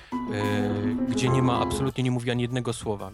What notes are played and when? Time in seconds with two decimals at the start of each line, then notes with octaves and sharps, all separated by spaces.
0.12 B2 B5
0.27 G#3
0.40 B2 B5
0.55 B3
0.69 E2
0.84 B2
0.98 C4
1.13 G#3
1.27 F2 C6
1.41 C3
1.55 F2 B5
1.70 G#3